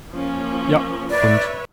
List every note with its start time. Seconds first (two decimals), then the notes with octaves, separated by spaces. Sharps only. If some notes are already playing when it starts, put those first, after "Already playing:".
0.10 F3 A#3 C#4
1.10 B4 C#5 D5 E5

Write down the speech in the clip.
Ja. Und,